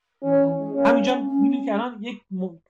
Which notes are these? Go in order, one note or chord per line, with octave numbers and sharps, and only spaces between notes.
E3 C#4
E3
G#3
A#3 C#4
C#4
C#4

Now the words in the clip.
همینجا می‌بینید که الان یک